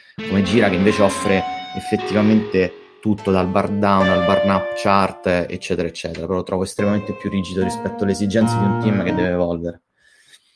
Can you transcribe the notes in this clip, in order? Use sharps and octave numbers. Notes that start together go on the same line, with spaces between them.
A3
G#3 C4
C#4 C6
F2 F5
F#5
F#4 G#4
A3 A4
D4 F4 D5
C5
A#3
A#2
D3
D#4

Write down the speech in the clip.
come Gira, che invece offre effettivamente tutto dal bar down al bar up chart, eccetera, eccetera. Però lo trovo estremamente più rigido rispetto alle esigenze di un team che deve evolvere.